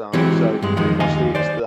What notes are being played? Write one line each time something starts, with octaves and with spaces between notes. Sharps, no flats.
E3 F#3 G#3 C4 G4
G2 G#3
F2 D#3 F3 G#3
D#2 D#5 F5 G#5
C5 D5